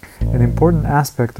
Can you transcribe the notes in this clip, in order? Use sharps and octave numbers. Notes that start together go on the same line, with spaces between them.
A1